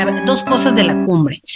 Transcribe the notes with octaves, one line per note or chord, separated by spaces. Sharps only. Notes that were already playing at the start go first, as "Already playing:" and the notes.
Already playing: G3 C#4
G#5
G3 C#4 E5